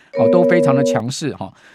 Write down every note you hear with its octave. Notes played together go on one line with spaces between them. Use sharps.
B3 A#4 C#5